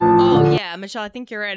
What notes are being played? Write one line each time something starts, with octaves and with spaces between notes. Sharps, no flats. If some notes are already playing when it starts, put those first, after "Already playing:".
Already playing: A1 F3 A5
D3